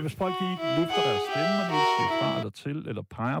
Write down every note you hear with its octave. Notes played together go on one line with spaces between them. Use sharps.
F#4
E4
G#4 F#5
G4 E5
F#4 A#4
E4